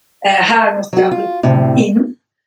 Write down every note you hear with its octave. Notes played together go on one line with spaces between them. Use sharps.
F#3 F#4
F4
D2 A2 C3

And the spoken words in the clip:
Eh, här måste jag liksom in.